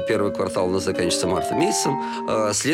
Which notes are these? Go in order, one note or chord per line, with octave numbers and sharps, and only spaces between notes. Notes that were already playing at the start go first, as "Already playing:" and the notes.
Already playing: C#5
A#3
A#3
A#3
D4
A#3
D4
C#5
G4 D5
A#3 E5
G4 F5
G4 A5
G5
G4
A#3 A#5
A#3
G4
A#3